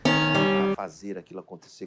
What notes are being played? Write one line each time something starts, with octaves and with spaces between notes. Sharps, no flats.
D#3 C#4
G3